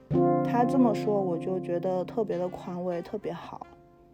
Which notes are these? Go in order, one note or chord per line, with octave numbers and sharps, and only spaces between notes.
D3 F3 C4 F4